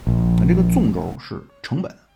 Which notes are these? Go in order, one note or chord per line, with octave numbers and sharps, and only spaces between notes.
A#1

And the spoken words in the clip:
那这个纵轴是成本。